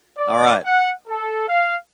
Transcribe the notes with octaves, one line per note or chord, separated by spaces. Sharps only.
D5
F#5
A4
F5